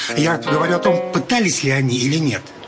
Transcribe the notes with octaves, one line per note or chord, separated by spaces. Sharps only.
A#2
G#3 C4 D#4 A#4
F#3 C5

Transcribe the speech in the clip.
Я говорю о том, пытались ли они или нет.